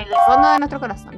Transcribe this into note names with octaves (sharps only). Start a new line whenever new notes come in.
F5 G5 C#6